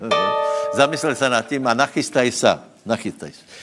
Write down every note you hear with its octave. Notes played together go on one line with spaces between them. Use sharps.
A4 D5 D#5 A5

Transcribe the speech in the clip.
Zamyslel se nad tím a nachystaj se, nachystaj se.